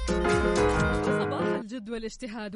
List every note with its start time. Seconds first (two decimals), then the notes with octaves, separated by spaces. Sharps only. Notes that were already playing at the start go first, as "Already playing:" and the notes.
0.08 F3 G#3
0.24 F#2 F4 G#4
0.41 F3 G#3
0.57 G#2 G#4 B4
0.74 D#3 G#3
0.90 G#2
1.06 D#3 G#3
1.23 G#2
1.39 F3 G#3